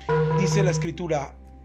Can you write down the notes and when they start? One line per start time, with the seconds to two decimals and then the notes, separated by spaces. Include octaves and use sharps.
0.09 D#3 A#4
0.31 D#3
0.52 D#3